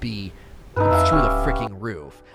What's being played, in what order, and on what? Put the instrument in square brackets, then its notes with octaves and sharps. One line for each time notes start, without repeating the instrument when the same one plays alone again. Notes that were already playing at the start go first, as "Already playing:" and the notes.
[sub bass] G2 [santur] D#4 A4 B4
[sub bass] F2 [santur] E5 F5 G#5
[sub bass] D1 [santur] C#4 G4